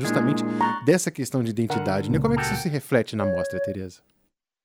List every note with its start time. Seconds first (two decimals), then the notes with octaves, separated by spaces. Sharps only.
0.05 A#2 G#3 D4 E4 G#4
0.61 A#5 C#6 F#6 A6
1.70 D3 A#4 F#5
2.10 C#2 A#2
2.24 A#4
2.36 F#4 G4 A4
2.52 G5
3.19 C#5